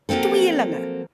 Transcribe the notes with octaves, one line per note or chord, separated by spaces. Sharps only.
F3 F#3 A#3 C4 A4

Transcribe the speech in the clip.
tweelinge.